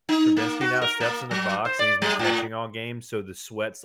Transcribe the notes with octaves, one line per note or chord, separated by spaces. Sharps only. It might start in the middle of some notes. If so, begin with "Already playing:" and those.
D#4
A#3
F#4
A#4
A#3
F#3
C5
D5
G3
A2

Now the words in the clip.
Travinski now steps in the box and he's been catching all game, so the sweat's